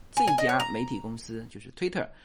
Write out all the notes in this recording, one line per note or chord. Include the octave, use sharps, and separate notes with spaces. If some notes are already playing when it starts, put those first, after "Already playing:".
G#5
G#5
D#5
C#5
A#5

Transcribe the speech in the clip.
这家媒体公司就是 Twitter，